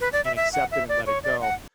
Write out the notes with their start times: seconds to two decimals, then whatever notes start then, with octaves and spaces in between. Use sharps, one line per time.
0.01 B4
0.13 D5
0.25 E5
0.36 E5
0.53 F#5
0.71 E5
0.89 D5
1.06 C#5
1.24 D5
1.41 F#5